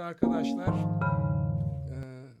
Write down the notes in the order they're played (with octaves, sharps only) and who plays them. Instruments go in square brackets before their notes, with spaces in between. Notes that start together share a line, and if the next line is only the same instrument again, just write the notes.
[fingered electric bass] A#3 C#4
G#2 D#3 F3
[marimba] E2 C#3 B5